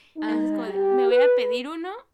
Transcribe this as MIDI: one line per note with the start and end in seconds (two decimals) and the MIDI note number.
0.17 0.61 63
0.67 1.10 67
1.10 1.54 71